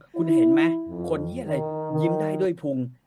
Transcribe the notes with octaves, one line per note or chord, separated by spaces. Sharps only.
E4
F2
D#3
D#3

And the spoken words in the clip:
คุณเห็นไหมคนที่อะไรยิ้มได้ด้วยพุง